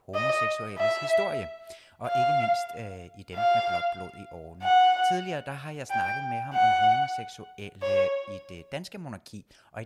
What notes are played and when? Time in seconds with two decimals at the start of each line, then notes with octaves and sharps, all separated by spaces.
0.15 D#5
0.79 E5
2.07 F5
3.35 F5
4.62 F#5
5.91 G5
6.54 F#5
7.83 C#5